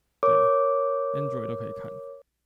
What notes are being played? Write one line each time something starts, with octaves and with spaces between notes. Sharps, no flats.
A#4 C#5 D6